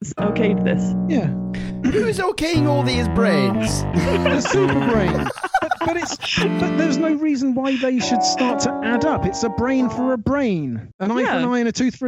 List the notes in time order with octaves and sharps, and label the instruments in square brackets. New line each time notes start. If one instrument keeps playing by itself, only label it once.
[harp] B1 F#3 A#3 D4 D#5
[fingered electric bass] B2
E2
G3
A3
G1
F2
C#3
D2
[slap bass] F3 [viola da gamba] G3 A3 D4
[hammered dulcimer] F#3 D4 E4 F#4
C#4 D5
A#4 D5 G5
A3 C#6
G#4 F5